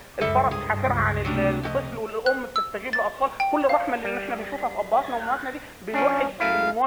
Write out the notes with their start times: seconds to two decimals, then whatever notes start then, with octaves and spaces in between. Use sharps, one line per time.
0.21 C#2 F#2 G3 A4 E5
0.51 G2 G#4
0.85 C#2 G2
1.25 C3 F#3 G3 A3 D4
1.63 F2 F#4 D#5
2.26 F#6
2.56 E6
2.93 A6
3.40 G5
3.69 F5
4.05 G3
5.94 F3 C#4 D4
6.40 F#2 A3 E4 F5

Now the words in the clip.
الفرس حافرها عن ال- الطفل والأم بتستجيب لأطفال. كل الرحمة اللي إحنا بنشوفها في أبهاتنا وأمهاتنا دي بالواحد اللي